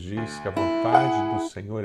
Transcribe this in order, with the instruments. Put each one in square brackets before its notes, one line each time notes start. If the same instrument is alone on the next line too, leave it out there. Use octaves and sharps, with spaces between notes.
[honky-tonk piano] D2
[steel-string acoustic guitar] E4
[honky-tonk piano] G#4 F#5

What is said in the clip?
diz que a vontade do Senhor